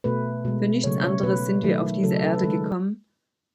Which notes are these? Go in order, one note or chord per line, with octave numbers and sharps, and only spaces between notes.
B2 A3 B4
B2 G#3
C#3 F#3 A3 C#5
C#5
B2 A3 B4
D#3 F#3 A3
C#3 F#3 A3 A4
A4
A4
B4
D#3 G#3 A4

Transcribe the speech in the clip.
Für nichts anderes sind wir auf diese Erde gekommen,